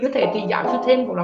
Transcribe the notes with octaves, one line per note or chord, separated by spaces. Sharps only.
F3 G#3 D4
G#3 B3 D4 F4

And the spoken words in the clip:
như thế thì giáo sư thêm cũng là